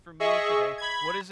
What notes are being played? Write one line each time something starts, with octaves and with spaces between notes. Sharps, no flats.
G#4 D#5 E5 C#6
B5 G#6